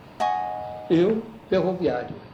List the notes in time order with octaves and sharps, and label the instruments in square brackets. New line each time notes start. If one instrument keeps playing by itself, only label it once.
[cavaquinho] D#5 F#5 G#5 C#6